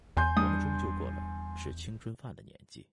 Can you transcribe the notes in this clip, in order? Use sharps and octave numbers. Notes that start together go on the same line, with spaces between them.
E2 G#5 C6 G6
G2 D#6